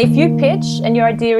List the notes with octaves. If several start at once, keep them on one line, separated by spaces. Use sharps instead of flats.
D#3 A#3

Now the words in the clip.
if you pitch and your idea